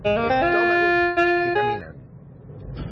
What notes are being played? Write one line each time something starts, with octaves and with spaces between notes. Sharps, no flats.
G#3
A#3
C4
F4
F4
G#4